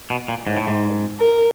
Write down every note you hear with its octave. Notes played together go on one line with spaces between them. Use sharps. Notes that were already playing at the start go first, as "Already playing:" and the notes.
B2
A#2
G#2
A2
G#2
A#4